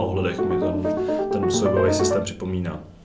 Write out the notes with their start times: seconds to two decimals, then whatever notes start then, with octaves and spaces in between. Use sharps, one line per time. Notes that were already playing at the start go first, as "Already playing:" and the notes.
Already playing: A2
0.16 G3
0.38 A3 F#4
0.50 F#4
0.62 A3 D#4
0.73 D4
0.85 A3 D#4
0.97 F#4
1.08 A3 D#4
1.19 G4
1.31 A3 G4
1.43 F#4
1.53 A#2 G4
1.65 D5
1.77 A3 C5
1.88 D#4
1.99 A3 F#4
2.11 D5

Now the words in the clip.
ohledech mi ten, ten soubojový systém připomíná.